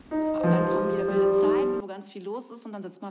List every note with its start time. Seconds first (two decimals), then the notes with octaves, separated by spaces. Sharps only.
0.11 D#4
0.40 C5
0.43 F3 B4
0.59 G4
0.72 F4
0.75 G4
1.08 G3
1.41 D#4
1.62 B3